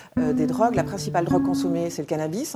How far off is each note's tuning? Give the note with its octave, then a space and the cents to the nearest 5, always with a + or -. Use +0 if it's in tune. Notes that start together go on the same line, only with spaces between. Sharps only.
B3 +45
D3 +15
C#4 -15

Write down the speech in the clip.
euh, des drogues, la principale drogue consommée, c'est le cannabis.